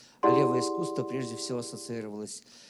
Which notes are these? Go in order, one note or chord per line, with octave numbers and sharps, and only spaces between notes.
E4 G4 G#4 D5 F#5 C6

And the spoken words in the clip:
а левое искусство прежде всего ассоциировалось